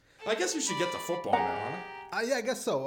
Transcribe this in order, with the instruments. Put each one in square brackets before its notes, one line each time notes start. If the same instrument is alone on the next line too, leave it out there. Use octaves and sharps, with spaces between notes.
[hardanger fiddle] A4
D5 B5
[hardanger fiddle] G4 [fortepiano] G#4 A#5 [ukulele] F#5